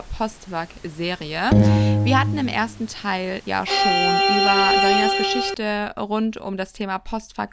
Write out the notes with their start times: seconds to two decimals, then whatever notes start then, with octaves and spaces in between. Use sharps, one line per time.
1.52 G#2
3.67 G4 F6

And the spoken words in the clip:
Postwag-Serie. Wir hatten im ersten Teil ja schon über Sarinas Geschichte rund um das Thema Postwag